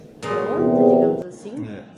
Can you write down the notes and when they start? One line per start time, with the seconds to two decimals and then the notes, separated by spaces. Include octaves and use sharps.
0.22 A#2 G#3 D#4
0.56 E2 C3